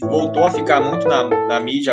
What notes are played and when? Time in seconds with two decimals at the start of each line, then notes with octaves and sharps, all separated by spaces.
0.02 A2 E3 C#5
0.19 E5
0.37 F#5
0.54 A4
0.67 G4
0.79 A4
0.92 D5
1.05 B4
1.31 A4